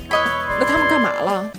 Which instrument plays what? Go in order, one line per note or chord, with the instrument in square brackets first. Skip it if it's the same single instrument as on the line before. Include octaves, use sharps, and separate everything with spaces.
[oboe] E4 [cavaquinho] B4 D#5 B5 [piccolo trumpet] C#5
[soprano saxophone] D5 [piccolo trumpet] C6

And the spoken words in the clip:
那他们干嘛了？